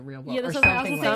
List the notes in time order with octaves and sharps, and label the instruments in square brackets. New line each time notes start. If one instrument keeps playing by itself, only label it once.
[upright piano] D#7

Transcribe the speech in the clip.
real world Yeah, or that's what I something like